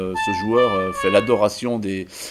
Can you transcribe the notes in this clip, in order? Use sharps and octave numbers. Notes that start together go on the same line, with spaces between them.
A5
D5
C#5